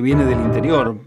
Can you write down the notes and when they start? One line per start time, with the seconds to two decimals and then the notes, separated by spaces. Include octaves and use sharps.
0.10 G1 D#2 B5 C#7
0.29 A1 A#2
0.43 C4 D#4 G4 D#5
0.71 D5 D#5 A5 B5 F#6